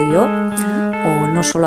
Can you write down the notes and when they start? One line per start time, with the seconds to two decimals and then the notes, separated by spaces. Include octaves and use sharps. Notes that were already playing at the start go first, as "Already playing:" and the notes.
Already playing: A4
0.10 G#3
0.52 G#3
0.93 A4
1.35 D4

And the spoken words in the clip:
yo o no solo